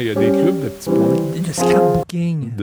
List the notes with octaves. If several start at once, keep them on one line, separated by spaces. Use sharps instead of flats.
G3 C#4 G4
E3 G3 C4
F3 C4 F4 G#4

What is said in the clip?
Il y a des clubs de petits points. de- scrapbooking.